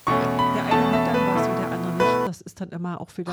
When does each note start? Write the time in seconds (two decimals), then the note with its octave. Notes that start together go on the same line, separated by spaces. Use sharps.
0.07 E2 B2 A3 C#4 C#6
0.39 B5
0.71 E2 B2 A3 C#4 A5
0.93 E5
1.14 B4
1.35 B2 A3 E4
2.00 B2 A3 E4 B4